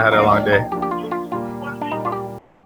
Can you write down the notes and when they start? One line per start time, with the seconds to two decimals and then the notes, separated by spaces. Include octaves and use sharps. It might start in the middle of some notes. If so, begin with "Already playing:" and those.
Already playing: F3 A#3 D4
0.12 F3 A#3 D4 D#4
0.32 D#4
0.52 D#4
0.72 F3 A#3 D4 G4
0.82 G4
0.91 F4
1.11 F4
1.32 A#2 G3 A#3 F4
1.81 D4
1.91 A#2 G3 A#3 D#4
2.05 F4
2.12 G4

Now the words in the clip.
I had a long day.